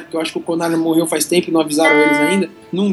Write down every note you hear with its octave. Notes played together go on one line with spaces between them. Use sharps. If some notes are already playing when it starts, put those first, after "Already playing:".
D4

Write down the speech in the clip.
Porque eu acho que o Conar morreu faz tempo e não avisaram eles ainda, não